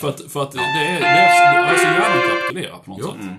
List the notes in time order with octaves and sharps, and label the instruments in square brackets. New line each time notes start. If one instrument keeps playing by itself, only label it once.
[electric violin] A5
[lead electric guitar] F4 [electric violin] A5 C7
[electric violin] F#4 G4
C5 D5